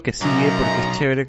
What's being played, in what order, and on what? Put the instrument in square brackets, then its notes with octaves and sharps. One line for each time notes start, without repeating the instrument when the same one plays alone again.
[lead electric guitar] B1 [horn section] F#2 [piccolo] A#5